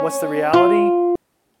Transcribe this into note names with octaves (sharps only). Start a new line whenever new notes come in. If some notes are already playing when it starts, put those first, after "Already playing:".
Already playing: C#4
F4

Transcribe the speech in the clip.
what's the reality?